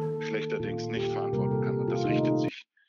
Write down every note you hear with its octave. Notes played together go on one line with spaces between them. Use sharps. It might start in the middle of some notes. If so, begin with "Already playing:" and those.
Already playing: D#3 A#3 A4
A#2 F3 A#3 F4
G4
C3 G3 A#3 A#4
A4
G4
F4
C3 D#3 A3 D#4